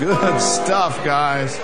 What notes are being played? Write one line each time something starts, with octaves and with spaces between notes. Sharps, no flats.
G3 B3 D#4 F4 A4 F5 B5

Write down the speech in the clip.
Good stuff, guys.